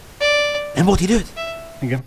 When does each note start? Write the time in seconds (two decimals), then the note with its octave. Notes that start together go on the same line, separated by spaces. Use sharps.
0.21 D5
1.37 E5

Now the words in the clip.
Nem volt időd? Igen.